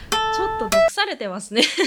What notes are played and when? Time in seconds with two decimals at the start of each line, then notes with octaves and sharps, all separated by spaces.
0.12 A4
0.72 E5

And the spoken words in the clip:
ちょっと毒されてますね。